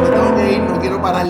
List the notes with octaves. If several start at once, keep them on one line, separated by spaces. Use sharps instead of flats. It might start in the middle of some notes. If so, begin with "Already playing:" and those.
Already playing: F1 E2 B2 B3 C4
A3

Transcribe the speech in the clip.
me tengo que ir, no quiero parar